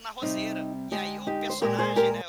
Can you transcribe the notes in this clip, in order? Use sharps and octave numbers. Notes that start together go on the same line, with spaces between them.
C3 G3 C4 D#4
D3 G#3 D#4 G4
D#4 G4
C5
A#2 G#3 G4 A#4
G#4 C5
G4 A#4